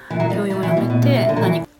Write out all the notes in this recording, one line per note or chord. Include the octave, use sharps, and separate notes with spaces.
E3
F#3
G3
G3
E3
B2
B2
B2
C3
D3
F#3
E3